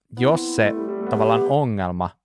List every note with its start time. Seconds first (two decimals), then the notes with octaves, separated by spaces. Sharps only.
0.17 B3 E4
0.28 C4
0.64 A3
0.77 G3
0.88 G3
1.01 A3
1.06 B3
1.12 A3 G4
1.29 B3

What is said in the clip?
jos se tavallaan ongelma